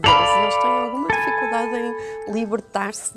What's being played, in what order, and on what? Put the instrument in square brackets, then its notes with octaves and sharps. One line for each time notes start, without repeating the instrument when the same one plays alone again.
[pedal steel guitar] A4 D5 F5 [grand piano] B5 F7 F#7
[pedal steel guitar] A4 G#5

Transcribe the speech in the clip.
deles e eles têm alguma dificuldade em libertar-se